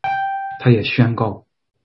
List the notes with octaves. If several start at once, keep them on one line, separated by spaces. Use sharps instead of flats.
G5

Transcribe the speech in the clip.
他也宣告